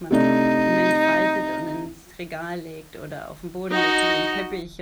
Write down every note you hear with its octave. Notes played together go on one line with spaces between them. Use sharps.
C3 A3 D4 D#4
D#4 F#4 D#5